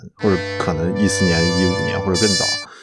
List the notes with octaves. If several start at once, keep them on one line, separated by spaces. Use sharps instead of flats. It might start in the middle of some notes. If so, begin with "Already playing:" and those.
G2 A3
D5
D5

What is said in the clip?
或者可能一四年、一五年或者更早。